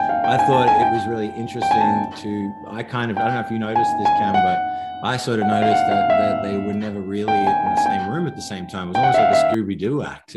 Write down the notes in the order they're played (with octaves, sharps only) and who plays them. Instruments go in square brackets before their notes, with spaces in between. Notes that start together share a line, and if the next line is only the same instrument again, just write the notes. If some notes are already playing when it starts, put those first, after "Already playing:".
Already playing: [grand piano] G5 G#5
F5
G5
G#5
A5
G#5
G5
G5
G#5
A5
G5
G#5
G#5
F#5
F#5
F5
F5
F#5
F5
E5
G5
G#5
G#5
G#5
G5
G5
F#5
E5
F5
E5